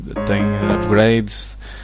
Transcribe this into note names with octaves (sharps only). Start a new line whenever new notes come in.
G#2 C#5
G#2
F3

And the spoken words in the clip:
tem upgrades,